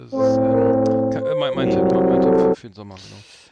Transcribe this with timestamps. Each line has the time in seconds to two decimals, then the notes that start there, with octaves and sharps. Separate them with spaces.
0.15 A2 A3 C4 C5
0.50 A#4
1.19 C5
1.54 C2 C3 F#3 C4
2.24 A4